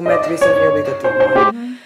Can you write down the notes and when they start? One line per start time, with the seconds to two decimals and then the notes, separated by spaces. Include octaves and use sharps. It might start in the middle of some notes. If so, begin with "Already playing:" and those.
0.06 D#5
0.09 D5
0.41 C#5
1.04 C5
1.20 C5
1.35 G4